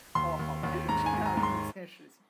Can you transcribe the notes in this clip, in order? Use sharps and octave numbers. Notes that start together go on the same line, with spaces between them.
D#2 C6
D#2
D#2
G#2 A#5
G#5
G#2
A#5
G#2
C6